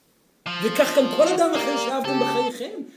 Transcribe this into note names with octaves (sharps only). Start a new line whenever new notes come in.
F3
F#4
A#3 G4 A#4 D5
C#3 C#4 G4 A4